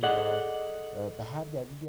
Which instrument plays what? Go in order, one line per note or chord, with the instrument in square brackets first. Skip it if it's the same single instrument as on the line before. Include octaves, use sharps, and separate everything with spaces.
[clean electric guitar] G#4 A4 D5 D#5 F#5